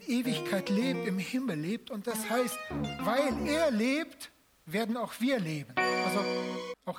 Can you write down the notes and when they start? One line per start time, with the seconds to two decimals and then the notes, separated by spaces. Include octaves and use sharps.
0.25 D#3
0.36 F4
0.50 C#4
0.66 B4
0.81 F3
0.94 A#3
2.10 A3
2.24 G#4
2.51 D#5
2.70 D2
2.84 F5
2.99 C4
3.16 C4
3.31 D2
3.46 B4
5.77 F#3 B3 D#4 F#4 B4 C6 C#6 D7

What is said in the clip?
Ewigkeit lebt, im Himmel lebt. Und das heißt, weil er lebt, werden auch wir leben. Also auch